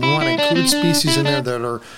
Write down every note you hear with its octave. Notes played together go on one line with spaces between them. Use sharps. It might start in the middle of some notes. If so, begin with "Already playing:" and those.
E4
E4
D4
C4
D4
E4
D4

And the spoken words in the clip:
We want to include species in there that are